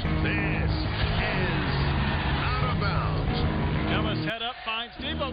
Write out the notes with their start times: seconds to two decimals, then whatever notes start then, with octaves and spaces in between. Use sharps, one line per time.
0.04 G#2 D#3
0.21 G#2
0.37 G#1
0.53 G#2
0.69 G#2
0.85 G#2
1.01 G#1
1.17 G#1
1.33 C#3 F#3
1.49 C#3
1.66 C#3
1.81 C#2
1.97 C#2
2.13 C#2
2.30 C#3
2.46 C#3
2.62 F#2 D#3
2.78 C#3
2.94 G#1
3.10 C#3
3.26 G#1
3.42 G#1
3.59 C#3
3.74 G#1
3.91 A#2 D#3
4.06 A#2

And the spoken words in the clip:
this is Out of Bounds. Ellis head up, finds Devo.